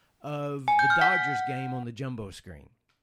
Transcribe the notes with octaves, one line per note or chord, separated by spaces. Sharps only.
G#5
G6
F6
F#5